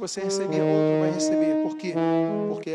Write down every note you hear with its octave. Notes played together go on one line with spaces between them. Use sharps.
G3
D#3
D#4
E3
G#3